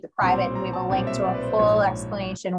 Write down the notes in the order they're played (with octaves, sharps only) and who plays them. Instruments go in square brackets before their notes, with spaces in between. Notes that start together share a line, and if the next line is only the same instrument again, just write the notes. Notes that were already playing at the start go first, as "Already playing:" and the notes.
[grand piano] B1 A#2 G3 C4 C6
C6
A#5
A5
B1 A#2 G3 C4
E5
D5
B4
C5
A#1 G#2 F3 C#5